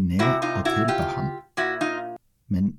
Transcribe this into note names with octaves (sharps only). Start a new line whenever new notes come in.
C3 D#3 E4 F#4
D#4 F4
E4 F#4
F4 G4
A#2 E4 F#4
D#4 F4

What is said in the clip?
ned og tilba ham. Men